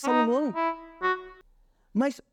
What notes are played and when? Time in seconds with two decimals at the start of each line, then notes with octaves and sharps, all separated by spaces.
0.04 C#4
0.08 D#4
0.55 E4
1.03 F#4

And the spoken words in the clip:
Salomão. Mas